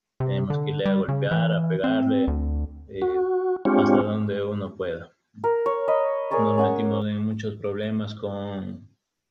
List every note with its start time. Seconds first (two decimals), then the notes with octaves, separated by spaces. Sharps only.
0.20 C3
0.50 D3
0.86 G3
1.08 C#3
1.31 E3
1.84 C4
2.28 D2
3.02 F#4
3.65 G#3 C4 D4 F4 G4 C#5
5.44 A#4
5.66 C#5
5.88 D#5 B5
6.31 G#4 A#4 C#5 D5
6.58 C#4 F#5 C#6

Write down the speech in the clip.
Tenemos que irle a golpear, a pegarle, eh, hasta donde uno pueda. Nos metimos en muchos problemas con,